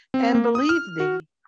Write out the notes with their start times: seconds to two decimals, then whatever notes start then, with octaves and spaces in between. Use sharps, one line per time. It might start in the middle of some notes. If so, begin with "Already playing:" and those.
0.14 C4
0.35 A#3
0.55 D#6
0.69 F6
1.00 F#4